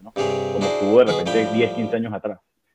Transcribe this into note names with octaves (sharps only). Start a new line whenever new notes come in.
G2 C3 G4 G#4 C#5
D4 E4 F#4 G#4 C5 D5
B2 B3 G#4 B5 C#6 D6
A2 F3 G3 G4 G5 B5